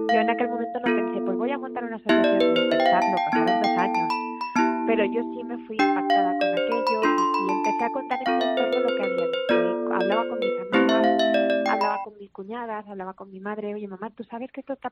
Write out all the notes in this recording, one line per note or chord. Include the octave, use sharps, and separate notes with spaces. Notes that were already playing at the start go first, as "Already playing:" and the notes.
Already playing: A3 E4 A4
F5
B3 F4 A4
B3 E4 G4 E5
D5
B4
C5
E5
G5
F5
A5
G5
B3 E4 A4 A5
F5
G5
A5
A5
B5
B5
B3 E4 G4 A5
D4 G4 G5
F5
D5
C5
B5
B5
D4 F4 A4 C6
C6
B5
A5
A5
A5
G5
C4 F4 A4 F5
E5
C5
B4
C5
B4
B4
C5
B3 F4 A4 D5
D5
C5
B4
A3 C4 E4 G4 C5
E5
F5
E5
D5
D5
G5
B5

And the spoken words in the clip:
Yo en aquel momento no pensé, pues voy a montar una asociación, ni pensarlo, pasaron dos años. Pero yo sí me fui impactada con aquello y, y empecé a contar en mi entorno lo que había visto. Y hablaba con mis amigas, hablaba con mis cuñadas, hablaba con mi madre, oye mamá, ¿tú sabes que esto está